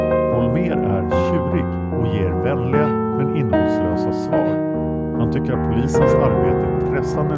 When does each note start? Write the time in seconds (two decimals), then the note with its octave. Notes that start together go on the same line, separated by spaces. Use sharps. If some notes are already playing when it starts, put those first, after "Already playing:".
Already playing: D#2 F#3 C5 D#5
0.11 C5
0.32 D#2
0.71 F#3
1.11 F2 C5
1.52 F2
1.92 D#3
2.32 F#3
2.73 A2 A4
3.12 F#3
3.53 F#3 D#4
3.93 F#3
4.33 D#3 D#4
4.74 D#2
5.14 D#2
5.54 D#2
5.94 C2 A#4
6.02 C5
6.10 A#4
6.34 F#3 F#4
6.75 F#3
7.15 F#3